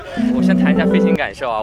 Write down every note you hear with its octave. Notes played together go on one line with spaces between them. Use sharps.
A3 B3
F#3
G3 C4
A4
G3
B4